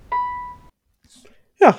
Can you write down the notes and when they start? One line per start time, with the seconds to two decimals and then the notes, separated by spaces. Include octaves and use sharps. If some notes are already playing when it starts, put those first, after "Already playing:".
0.12 B5